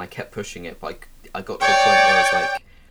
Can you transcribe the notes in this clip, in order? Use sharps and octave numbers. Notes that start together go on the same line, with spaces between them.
C#5 D5 G5